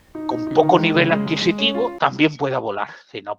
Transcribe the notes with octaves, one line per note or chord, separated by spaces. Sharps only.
D#4
D#4
D#4
D#3
G#3
C#3
G#3
G#3
G#3
C#4
F4